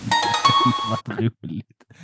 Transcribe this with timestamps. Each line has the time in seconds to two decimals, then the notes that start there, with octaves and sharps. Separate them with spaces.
0.11 A#5
0.23 G#5
0.34 D#6
0.45 C#6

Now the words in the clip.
det var roligt.